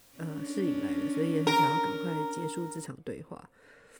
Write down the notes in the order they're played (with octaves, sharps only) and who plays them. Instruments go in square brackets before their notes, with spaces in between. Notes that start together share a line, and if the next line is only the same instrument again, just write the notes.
[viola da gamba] C#4 D4
[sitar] A#4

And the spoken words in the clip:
呃世颖来了，所以也很想要赶快结束这场对话。